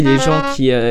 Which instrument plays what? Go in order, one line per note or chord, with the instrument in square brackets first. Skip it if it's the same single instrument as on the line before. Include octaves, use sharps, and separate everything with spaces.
[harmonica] D#4
C4
C#4
C#4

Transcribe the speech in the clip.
les gens qui,